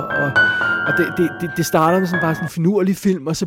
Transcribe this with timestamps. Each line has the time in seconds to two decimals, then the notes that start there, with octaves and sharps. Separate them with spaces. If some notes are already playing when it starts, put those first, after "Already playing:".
Already playing: E6
0.10 G6
0.36 F#6
0.61 F6
0.86 G6
1.88 A6
2.14 G#6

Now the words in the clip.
Og, og det, det, det, det starter med sådan bare sådan en finurlig film, og så